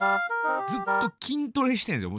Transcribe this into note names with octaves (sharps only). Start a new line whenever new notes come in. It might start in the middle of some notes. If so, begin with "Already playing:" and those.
G3 F5
A#4
C4 D#4
G4
G3 A#4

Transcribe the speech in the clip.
ずっと筋トレしてるんですよ。